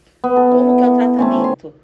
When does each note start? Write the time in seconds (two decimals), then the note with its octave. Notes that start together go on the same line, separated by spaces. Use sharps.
0.24 B3
0.36 A4
0.52 E4
0.83 C#6
1.19 A3 C4 C#4
1.41 C#5 C6